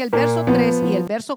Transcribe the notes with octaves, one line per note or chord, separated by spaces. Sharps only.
A#2 A#3
F3 B3
F3